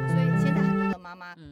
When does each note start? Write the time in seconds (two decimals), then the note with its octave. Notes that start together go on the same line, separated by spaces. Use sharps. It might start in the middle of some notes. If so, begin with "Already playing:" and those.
Already playing: C3 A4
0.09 E3
0.33 G3
0.55 G3